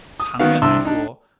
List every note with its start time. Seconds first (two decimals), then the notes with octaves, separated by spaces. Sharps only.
0.20 D#6
0.39 D#3 B3 F#4 F5
0.62 C2 D4 E5 C6 E6
0.85 D4 D#4